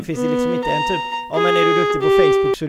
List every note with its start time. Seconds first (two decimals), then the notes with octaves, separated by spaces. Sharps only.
0.14 B3
0.64 A#5
1.35 G#4
2.01 G4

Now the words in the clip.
det finns liksom inte en typ, ja men är du duktig på Facebook så är